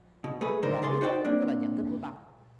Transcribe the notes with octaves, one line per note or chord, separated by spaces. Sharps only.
B2
A3 G#4 B4
G#2 D3 D#3 A#4 C5
C#3 G#4 D5 C6
D#4 F#4 C5 D5 G5
A#3 C4 D4